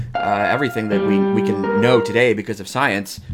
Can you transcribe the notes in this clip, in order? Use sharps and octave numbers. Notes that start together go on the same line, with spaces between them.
F5
G3
A#4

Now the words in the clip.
uh, everything that we we can know today because of science.